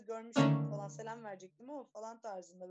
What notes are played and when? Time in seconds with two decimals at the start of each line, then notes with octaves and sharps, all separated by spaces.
0.36 D3 D#3 A3 A#3 C#4 D4